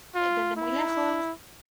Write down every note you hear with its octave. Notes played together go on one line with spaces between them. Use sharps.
F4
E4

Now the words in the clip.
desde muy lejos.